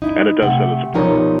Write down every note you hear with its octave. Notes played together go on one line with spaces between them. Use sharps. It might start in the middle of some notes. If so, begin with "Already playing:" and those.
D#4 E4
C3 A3 C4 F#5
B2 F3 G3 D#4 A#4 C#5